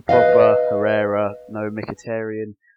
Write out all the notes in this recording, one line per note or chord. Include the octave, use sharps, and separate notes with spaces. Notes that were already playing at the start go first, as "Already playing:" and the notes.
B4 C#5 D#5 F5